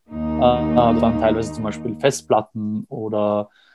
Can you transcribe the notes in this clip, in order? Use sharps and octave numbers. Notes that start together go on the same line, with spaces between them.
D#2 A#3 D#4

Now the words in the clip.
Äh, das waren teilweise zum Beispiel Festplatten oder